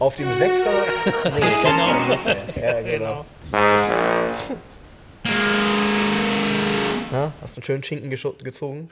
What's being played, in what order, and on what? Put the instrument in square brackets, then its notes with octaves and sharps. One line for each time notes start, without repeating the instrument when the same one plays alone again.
[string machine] F#4
A#4
[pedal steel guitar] G#3 E4 G#4 D#5
C#4 A#4 A5 C6
F#3 G#3 B3 C#4 D#4
F#3 G#3 C4 C#4 F#4
[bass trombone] G#2
A#1
[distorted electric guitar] G#3 A#3